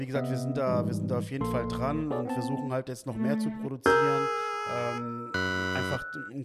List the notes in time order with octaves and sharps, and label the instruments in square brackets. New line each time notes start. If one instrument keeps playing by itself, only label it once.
[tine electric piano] C3 B3 D#5 E5
G#2 E3 G3
A#1 A#3 A4 C6
B3 G#4 A4 C#5 D5
B3 C4 A5
[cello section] A3
[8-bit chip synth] G#4 [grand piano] A#4 G6 [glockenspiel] E6
[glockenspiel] E6
[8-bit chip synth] F#2 B5 [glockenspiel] F#6